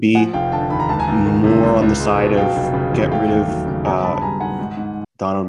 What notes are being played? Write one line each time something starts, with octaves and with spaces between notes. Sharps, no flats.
F3 F#5 G#5
F1 F5 G5
D3 G5 A5
D#2 B5
A#5
C#2 A5
G#5 A#5
C#2
D#3
C3
C#2
C#2
G#3
B2
F#3 F5 G5
F1
C#3
E2
A3 F5 G5
D#2
F#3
C#3
B3 G#5 A#5
G2 A5 B5
A5
G3 G#5 A#5
D#3 F#5 G#5
G#2
G#2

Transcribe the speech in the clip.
be more on the side of get rid of uh, Donald